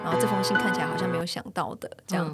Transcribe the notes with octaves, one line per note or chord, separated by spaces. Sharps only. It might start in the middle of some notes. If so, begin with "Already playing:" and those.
Already playing: B2 G#3
B2
B3 F#6
B2